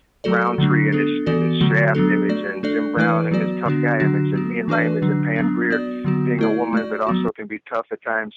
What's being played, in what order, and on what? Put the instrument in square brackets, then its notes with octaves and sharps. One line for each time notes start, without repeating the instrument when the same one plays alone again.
[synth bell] F#3 A3 F#4 A4 D5
D3 F#3 A3 D4
B3 D4 A4
E3 B3 F#4 A4 D5
D3 F#3 A3 F#4
F#3 B3 D4 A4
A3 F#4 D5
A3 D4 A4 D5
E3 A3 E4 B4 D5
F#3 B3 F#4 D5
D3 B3 D4 F#4
D3 F#3 D4 F#4
F#3 B3 F#4
E3 D4 F#4 B4 D5
D3 F#3 D4
F#3 B3 D4
B3 F#4 D5
D3 F#3 B3 F#4
A3 E4 D5
A3 F#4 D5
F#3 B3 F#4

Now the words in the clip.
Roundtree and his and his Shaft image, and Jim Brown and his tough guy image, and me and my image, and Pam Grier being a woman, but also can be tough at times.